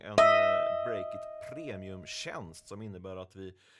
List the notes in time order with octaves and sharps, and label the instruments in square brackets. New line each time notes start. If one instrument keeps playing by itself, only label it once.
[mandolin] D#5 [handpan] E5